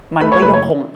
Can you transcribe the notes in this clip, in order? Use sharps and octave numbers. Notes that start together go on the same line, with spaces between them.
A3 B4 B5
C#5 C#6
F#1 B4 B5
C#5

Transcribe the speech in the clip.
มันก็ยังคง